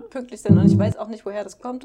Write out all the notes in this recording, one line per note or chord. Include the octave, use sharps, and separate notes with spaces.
G#2 E3 G3